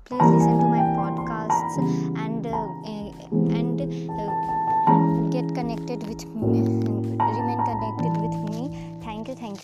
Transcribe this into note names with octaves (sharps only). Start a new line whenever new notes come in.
B5
C3 E3 G3 A#3 D4 A#5
G#5
G#5
G5
C6
C6
A#5
B5
C#3 E3 G3 B3
A#5
C3 E3 G#3 B3
A5
A5
A5
A5
E3 G#3 C#4 A#5
A2 F#3 A#3 C#4
A#5
A5
A#5
B5
E3 A3 D4 A5